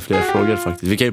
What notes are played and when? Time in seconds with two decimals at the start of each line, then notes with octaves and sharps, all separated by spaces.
0.13 G#4
0.21 F#4
0.29 G4
0.36 F4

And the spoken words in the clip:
fler frågor faktiskt. Vi kan ju